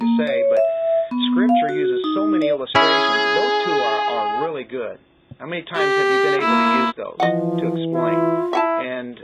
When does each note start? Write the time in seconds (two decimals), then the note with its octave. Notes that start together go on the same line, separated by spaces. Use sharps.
0.01 A#3
0.27 C#5
0.57 E5
1.11 B3
1.49 F5
1.69 F#4
2.04 D#4
2.42 D5
2.75 C#4 E4 G#4
5.76 G4
6.41 A#3 E4
7.20 E3 F3 D#5 F#5
7.94 E4 F4
8.53 E4 E5 F#5 A5